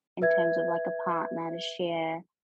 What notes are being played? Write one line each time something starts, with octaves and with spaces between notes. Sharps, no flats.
B4 E5 G#6